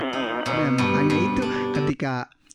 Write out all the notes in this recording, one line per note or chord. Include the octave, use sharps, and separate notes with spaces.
D#4
B2
G2
G2
D4
D3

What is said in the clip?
Mm, mm, mm, mm. Nah, makanya itu ketika